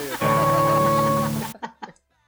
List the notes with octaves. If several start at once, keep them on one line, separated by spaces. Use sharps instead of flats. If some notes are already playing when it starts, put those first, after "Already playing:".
D2 A2 E3 C#5